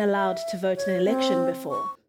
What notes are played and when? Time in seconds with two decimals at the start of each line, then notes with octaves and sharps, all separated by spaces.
0.16 E5
0.76 C#5
1.06 C4
1.71 C#6